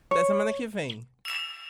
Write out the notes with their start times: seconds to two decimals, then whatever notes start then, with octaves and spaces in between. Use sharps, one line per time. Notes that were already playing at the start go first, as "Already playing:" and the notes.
0.11 C#5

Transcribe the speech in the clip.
Até semana que vem.